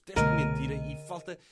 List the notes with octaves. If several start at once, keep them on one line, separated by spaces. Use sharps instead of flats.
C2 B2 D3 A3 A#4 D#5 D#7